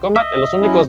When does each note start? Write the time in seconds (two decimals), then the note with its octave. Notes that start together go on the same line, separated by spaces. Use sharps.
0.16 D#5 E5
0.60 F#3 C#4 E4